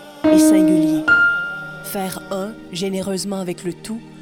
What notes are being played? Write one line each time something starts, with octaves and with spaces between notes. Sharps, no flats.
D#4
F6